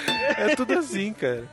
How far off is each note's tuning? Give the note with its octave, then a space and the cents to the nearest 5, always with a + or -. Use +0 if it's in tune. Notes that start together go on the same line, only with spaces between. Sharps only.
A5 +15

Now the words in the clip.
É tudo assim, cara.